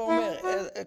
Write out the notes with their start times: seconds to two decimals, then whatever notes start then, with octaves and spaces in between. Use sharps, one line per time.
0.08 E4
0.44 F#4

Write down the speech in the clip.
אומר, אה,